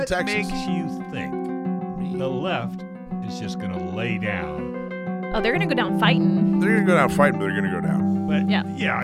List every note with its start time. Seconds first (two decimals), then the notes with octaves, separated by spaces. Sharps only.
0.19 C4
0.35 F#3
0.51 C4
0.67 F#3
0.84 F#3
1.00 C4
1.16 C4
1.32 F#4
1.48 C4
1.65 F#3
1.81 F#3
1.98 F#3
2.14 F#4
2.30 F#3
2.47 F#3
2.63 F#3
2.79 C5
2.95 B3
3.11 F#3
3.27 B3
3.44 F#3
3.60 C5
3.76 F#4
3.92 F#4
4.09 F#3
4.25 C5
4.42 F#4
4.58 B3
4.74 C5
4.91 C5
5.06 F#3
5.23 C5
5.39 G4
5.55 E3
5.71 D4
5.88 G3
6.04 E3
6.20 E3
6.37 E3
6.53 D4
6.69 G4
6.85 G3
7.01 G3
7.18 G3
7.34 D4
7.50 D4
7.67 G3
7.83 E3
7.99 G2
8.15 G3
8.32 G3
8.48 G3
8.64 G3
8.81 G3